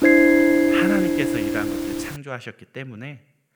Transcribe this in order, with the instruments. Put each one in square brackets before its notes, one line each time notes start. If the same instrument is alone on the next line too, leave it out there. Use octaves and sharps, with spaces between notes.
[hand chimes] D4 E4 C5 G#6 C7